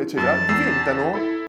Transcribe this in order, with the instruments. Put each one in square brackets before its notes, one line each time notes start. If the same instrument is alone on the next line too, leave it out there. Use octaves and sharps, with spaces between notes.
[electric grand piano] F#2 E6 [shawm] A5
[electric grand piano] E2 E6 C7
E4 A4 B5